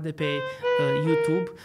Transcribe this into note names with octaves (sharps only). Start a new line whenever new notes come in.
C5
B4
A#4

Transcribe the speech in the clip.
de pe uh, YouTube,